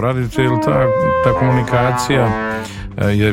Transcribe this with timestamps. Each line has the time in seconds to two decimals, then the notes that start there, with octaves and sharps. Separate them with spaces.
0.35 D#4
0.71 C5
1.34 F2
1.68 B2
2.10 A2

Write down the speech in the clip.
radite jer ta, ta komunikacija e, je